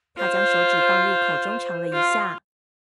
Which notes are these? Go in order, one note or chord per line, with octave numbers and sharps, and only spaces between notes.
F4 C5
C5
F4